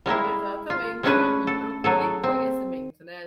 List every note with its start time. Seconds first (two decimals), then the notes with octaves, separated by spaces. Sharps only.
0.06 G3 G#3 A#3 E4
0.70 F4
1.03 G#3 A3 C#4 D4 G#4 B4
1.47 A4
1.84 F#3 G#4 A4
2.23 C4